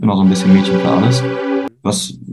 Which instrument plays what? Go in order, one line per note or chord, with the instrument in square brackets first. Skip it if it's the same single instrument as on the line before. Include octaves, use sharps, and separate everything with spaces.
[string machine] C#4 G4 B4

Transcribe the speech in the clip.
bin auch so ein bisschen Mädchen für alles. Was,